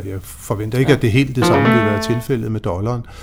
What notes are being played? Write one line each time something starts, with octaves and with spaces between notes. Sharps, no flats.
F3
C#3
A3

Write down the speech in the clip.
Jeg forventer ikke, ja. at det helt det samme vil være tilfældet med dollaren,